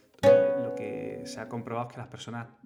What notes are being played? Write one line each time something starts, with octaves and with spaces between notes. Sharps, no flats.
B3 C#4